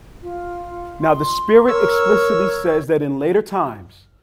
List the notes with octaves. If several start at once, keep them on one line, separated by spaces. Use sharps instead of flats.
F4
C6
A#4 C#5 E6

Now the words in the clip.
Now, the Spirit explicitly says that in later times,